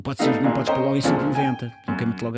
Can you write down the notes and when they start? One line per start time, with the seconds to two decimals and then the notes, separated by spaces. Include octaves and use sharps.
0.19 G3 A3 B3 D#4 F5
0.44 G#1 A#2 D4 F5
0.67 C#4 C5 D#5 G5 A#5
1.04 D2 A#2 F3 G#3 D4
1.35 G5 G#5
1.88 F#2